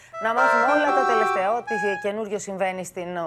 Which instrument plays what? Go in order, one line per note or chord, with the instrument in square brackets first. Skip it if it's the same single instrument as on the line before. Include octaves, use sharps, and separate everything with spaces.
[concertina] E5
A#4 C5 D5 E5
D4 G5
F#4 G4 G5 D6 E6
G#5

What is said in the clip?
να μάθουμε όλα τα τελευταία, ό,τι καινούριο συμβαίνει στην